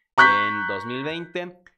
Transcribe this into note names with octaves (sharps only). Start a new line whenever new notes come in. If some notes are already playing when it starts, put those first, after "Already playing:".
A#5 C#6 F#6 G6 B6